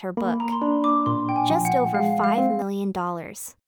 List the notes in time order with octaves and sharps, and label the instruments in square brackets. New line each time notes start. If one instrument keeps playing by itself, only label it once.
[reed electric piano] A#3 [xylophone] B5
[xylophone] A#5
C6
[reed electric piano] D4 [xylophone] B5
[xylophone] D6
[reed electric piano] A#2 [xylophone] C6
[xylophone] G5
G#5
[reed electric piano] F3
[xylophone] F#5
[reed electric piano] G#3 [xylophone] F5
[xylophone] F5
[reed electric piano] C4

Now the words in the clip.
her book. Just over $5 million.